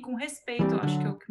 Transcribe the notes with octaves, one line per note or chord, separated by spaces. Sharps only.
E3 G3 C4
D3 F#3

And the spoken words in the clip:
com respeito, eu acho que é o que